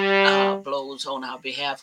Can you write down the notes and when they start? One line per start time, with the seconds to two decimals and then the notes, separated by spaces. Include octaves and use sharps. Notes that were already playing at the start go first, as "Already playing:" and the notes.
Already playing: G3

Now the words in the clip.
uh, blows on our behalf.